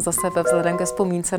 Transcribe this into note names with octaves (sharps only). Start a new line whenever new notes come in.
F#4
B4 D#5 F#5
F#4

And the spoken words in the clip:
za sebe vzhledem ke vzpomínce